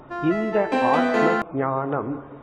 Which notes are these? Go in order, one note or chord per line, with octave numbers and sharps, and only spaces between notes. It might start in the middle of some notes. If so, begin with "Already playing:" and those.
F4
E5
A4
C4 G5
B3 E5
A3 F4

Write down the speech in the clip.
இந்த ஆத்ம ஞானம்